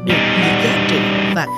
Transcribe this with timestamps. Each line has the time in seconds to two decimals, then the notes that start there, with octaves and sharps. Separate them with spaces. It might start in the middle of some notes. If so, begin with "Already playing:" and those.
0.10 G3 D#4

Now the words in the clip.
được những giá trị và